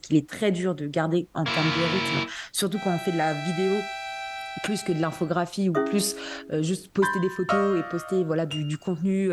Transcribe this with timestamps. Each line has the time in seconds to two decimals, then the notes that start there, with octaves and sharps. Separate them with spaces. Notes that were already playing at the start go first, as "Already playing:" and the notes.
1.46 A#3 E4
2.75 E5 G5
5.75 C#4 E4 G#4 E5 D#6
7.02 B5 C6 G6 A6
7.49 D5 D#5 F5 C#6 E6 F6
8.51 F7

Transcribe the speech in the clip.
qu'il est très dur de garder en termes de rythme, surtout quand on fait de la vidéo plus que de l'infographie ou plus euh, juste poster des photos et poster voilà du, contenu